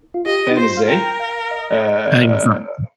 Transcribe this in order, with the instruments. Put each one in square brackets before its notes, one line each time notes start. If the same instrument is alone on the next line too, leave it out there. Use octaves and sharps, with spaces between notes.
[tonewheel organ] F4
[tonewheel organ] G4 [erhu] D#5
[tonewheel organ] D#4
[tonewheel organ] F4 [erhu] C5
[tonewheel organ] F5
[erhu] A#4 [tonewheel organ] G5
[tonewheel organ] F5
D#5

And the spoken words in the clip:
فاهم إزاي؟ أيوه صح